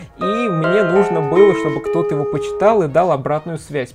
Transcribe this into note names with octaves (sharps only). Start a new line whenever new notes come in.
C5 D#5 D#6
G4 C5 D#5 E5 C6 F6
G#4 F#5 A5
E4 A4 C6 A#6 C#7
G#4